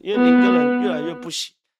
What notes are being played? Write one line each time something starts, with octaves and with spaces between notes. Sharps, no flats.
B3